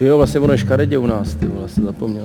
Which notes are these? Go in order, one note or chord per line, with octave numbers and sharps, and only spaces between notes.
D3
G2 B2
A3
D#2
F3
C#4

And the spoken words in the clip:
Jo, vlastně ono je škaredě u nás, ty vole, jsem zapomněl.